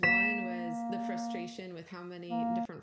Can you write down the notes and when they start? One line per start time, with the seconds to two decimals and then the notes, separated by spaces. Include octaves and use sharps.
0.03 A#3 B6 E7
2.30 A#3